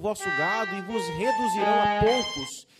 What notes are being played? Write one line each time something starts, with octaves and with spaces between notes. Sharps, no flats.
G4
A#4
A5
G#3
C6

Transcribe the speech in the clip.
vosso gado e vos reduzirão a poucos,